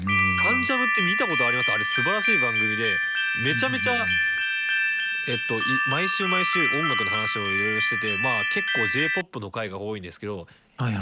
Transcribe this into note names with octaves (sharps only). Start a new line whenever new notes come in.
D6 B6 D7 G7
D6 B6 D7 G7
A6 G7
A6 G7
A6 D7 G7
A6 D7 G7
G6 D7 G7
G6 D7 G7
A6 D7 G7
A6 D7 G7
G6 E7 G7
G6 E7 G7
A6 D7 G7
A6 D7 G7
G6 E7 G7
G6 E7 G7
G6 E7 G7
G6 E7 G7
D6 A6 G7
D6 A6 G7
E6 B6 D7
E6 B6 D7
E6 B6 G7
E6 B6 G7
A6 D7 G7
A6 D7 G7
A6 E7 G7
A6 E7 G7
G6 B6 E7 G7
G6 B6 E7 G7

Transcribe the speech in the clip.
うん「患者ム」って見たことありますあれ素晴らしい番組でめちゃめちゃ、えっと、い毎週毎週音楽の話をいろいろしててまあ結構 j p o p の回が多いんですけどはいはいい。